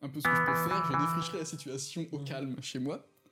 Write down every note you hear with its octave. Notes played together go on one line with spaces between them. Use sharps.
E3 B3
E3
E3
E3